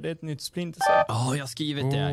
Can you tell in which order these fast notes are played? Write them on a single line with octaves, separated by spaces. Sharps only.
G5 A5 D5 D#5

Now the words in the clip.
Det är ett nytt Splinter Cell. Ja, jag har skrivit det.